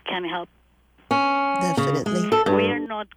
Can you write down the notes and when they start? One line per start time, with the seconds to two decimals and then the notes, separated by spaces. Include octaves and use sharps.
1.11 C#4
1.77 C#3
2.06 G#3
2.32 A4
2.46 G2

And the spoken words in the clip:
can help Definitely. we are not